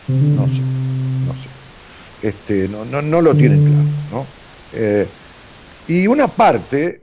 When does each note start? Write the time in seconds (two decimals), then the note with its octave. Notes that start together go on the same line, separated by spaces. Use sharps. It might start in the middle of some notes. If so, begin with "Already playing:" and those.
0.08 C3
0.21 D3
0.35 C3
3.32 D3